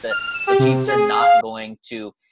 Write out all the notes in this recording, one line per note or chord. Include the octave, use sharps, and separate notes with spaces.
F6
E7
G4
C3
G#4
F5